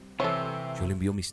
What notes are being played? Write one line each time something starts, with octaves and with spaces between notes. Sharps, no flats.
C3 E3 A3 C4 A4 C#5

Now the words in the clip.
yo le envío mis